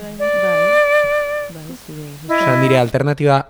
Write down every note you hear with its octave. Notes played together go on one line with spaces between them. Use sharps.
D5
E4 D#5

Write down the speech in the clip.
bai, bai, bai, bai, zure Osea, sistema. nire alternatiba